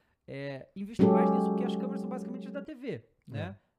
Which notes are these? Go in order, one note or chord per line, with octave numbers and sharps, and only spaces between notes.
F#3 G#3 C#4 G4 A4